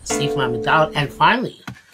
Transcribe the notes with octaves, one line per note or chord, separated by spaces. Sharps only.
A3 B3 D4 F5